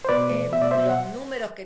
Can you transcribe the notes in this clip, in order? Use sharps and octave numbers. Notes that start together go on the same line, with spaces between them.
C5
B2 B4 D5
A3
B2 E5
D5
B2 C5 E5
F#5